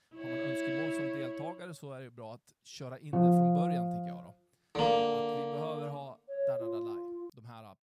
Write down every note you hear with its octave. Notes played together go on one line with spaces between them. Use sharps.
E4 C#5
F3
D3 A#3
C#5
F4